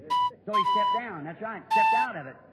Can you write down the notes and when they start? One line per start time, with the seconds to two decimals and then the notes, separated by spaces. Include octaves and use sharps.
0.10 B5
0.54 C6
0.65 B5
1.71 A5